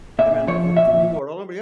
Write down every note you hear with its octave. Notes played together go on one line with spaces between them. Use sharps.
A#2 E5
F3 C#5
A#2 E5